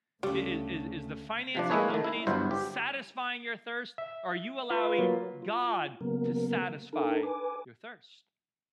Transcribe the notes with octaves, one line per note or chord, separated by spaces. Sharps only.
D2 C#3 G3 A3
C3 F3 D4
G#3 A#3 E4 G#4 B4 C#5
D#3 A3
E4
G1 G2 F#3 E4 C5
G4
E5
F4 B4
F#3 A#3
F4
C#3 F#3 A#3 B3 A#4
D4 D#4 A4 A#4
B4 G#5 D6